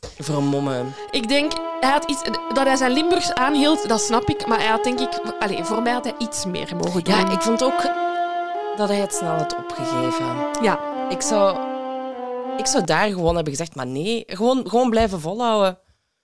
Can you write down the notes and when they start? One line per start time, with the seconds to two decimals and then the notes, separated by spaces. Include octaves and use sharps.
0.22 G#4
1.42 E4
2.01 E4
2.91 F4
3.50 G#4
4.39 G#4
5.00 F4
5.59 E4
5.88 D4
7.07 E4
7.68 F4
7.97 F4
8.58 G#4
9.17 F4
9.77 E4
10.37 D4
10.95 C4
11.25 D4
11.55 C4
12.15 B3
12.45 C4